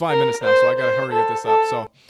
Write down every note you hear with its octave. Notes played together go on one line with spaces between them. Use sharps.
A#4
C5
C5
A4
A4